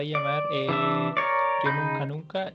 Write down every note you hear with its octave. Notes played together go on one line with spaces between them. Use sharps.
D5
E3 D4 E5
A#4 C#5 D5
C#3 D#4 B5 G6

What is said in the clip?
a llamar eh, Yo Nunca Nunca.